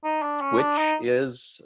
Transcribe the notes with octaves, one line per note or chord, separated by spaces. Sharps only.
D#4
D4
C#4
D4
D#4